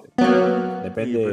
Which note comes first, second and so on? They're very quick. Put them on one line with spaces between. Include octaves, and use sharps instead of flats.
B3 F#3 A#3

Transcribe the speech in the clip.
eh, Sí, depende,